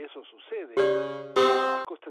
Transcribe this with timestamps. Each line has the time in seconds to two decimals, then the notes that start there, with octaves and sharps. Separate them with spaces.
0.77 C#3 G4 D5
1.36 C4 G4 D#6